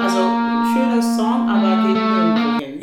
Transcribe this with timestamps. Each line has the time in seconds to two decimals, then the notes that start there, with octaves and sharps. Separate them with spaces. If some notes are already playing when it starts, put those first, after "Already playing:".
Already playing: A#3
1.54 A3
1.95 A3
2.36 A#3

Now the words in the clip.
also schöner Song, aber geht nirgendwo hin.